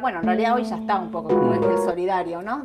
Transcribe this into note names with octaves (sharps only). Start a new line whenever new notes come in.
A3
G#3 F4 F#4 B4
A#4 C#5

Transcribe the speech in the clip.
Bueno, en realidad hoy ya está un poco como mm. el solidario, ¿no?